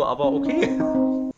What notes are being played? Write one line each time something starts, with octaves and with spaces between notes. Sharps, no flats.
C#4
C#4
D#4
C4
D#4
C4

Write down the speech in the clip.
Aber okay.